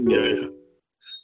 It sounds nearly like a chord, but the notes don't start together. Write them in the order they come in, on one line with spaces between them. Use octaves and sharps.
F#4 G#4 B4 D4